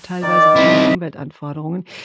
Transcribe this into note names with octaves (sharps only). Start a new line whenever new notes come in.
D#3 D5
C4 E4 C5 B5